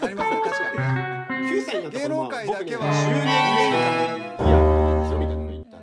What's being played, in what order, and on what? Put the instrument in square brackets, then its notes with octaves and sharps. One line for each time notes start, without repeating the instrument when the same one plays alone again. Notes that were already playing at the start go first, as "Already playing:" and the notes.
[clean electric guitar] A4
C#5
C3
F#4
C4
[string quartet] D3 G#3
F#5 G5 A5 B5 C#6
B2 E3 G#5 E6
[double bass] D#2